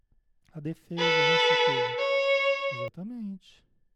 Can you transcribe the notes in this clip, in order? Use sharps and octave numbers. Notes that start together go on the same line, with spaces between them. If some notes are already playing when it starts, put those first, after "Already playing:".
A4 B4
C#5